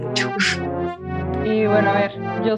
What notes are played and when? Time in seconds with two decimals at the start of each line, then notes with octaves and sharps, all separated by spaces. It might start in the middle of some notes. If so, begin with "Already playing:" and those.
Already playing: B2 G#3
0.10 G4
0.39 F2 C#3 F3 F#4
0.68 F4
0.96 E2 C#3 F#3 F#4
1.26 F#4
1.54 A2 E3 G3 G4
2.11 A2 F3 A3 G4